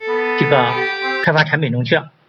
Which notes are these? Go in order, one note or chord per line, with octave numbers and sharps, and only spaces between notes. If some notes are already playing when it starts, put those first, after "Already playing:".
Already playing: A4
B3
G4
C4